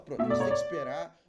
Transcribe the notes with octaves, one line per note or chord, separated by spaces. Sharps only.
B2 A3 E5
D5
C#5
D5